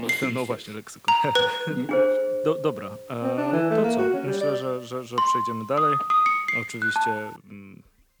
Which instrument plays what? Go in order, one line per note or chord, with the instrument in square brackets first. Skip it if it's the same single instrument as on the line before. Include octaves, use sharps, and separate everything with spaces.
[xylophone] C7
A#5
B4
[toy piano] D4 G#4 C5
[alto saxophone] C4
D4
E3
A3
A#3
F#4
C#4
G3
D5
[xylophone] C6
D#6
D#6
C#7
C7
F#6
A5